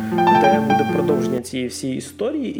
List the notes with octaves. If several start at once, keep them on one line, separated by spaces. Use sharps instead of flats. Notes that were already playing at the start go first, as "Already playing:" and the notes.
Already playing: A2
F3
G5
A5
A3 G5
G5
A2
A2 G5
F3
A3